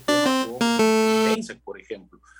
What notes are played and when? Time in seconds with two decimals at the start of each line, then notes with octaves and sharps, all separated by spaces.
0.08 D4 D5
0.26 C4 C5
0.61 A#3 A#4
0.79 A3 A4